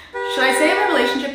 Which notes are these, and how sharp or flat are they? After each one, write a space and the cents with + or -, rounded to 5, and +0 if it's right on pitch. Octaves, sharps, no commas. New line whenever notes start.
G4 +0 B4 -30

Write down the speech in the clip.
Should I say I'm a relationship